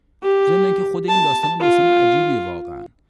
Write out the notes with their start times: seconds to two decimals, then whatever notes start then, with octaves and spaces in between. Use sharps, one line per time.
0.23 G4
1.09 A5
1.60 F4